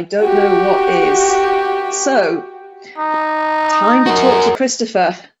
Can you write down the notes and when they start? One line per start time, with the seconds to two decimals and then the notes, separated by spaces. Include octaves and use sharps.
0.22 F#4 G4
2.98 D#4
4.06 F#4 A#4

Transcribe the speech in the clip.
don't know what is. So time to talk to Christopher.